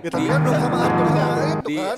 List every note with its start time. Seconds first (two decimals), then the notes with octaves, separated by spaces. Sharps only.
0.13 C2 C3
0.29 D#2 D#3
0.44 C2 C3
0.60 D#2 D#3
0.71 F2 F3
0.83 G#2 G#3
0.94 F2 F3
1.06 D#2 D#3
1.16 G#3
1.21 F2 F3
1.37 D#3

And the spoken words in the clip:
Ya tapi Di- kan belum sama Arthur enggak. sama itu Di- kan.